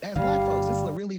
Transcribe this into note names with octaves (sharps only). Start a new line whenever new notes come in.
G1 D3 G3 F5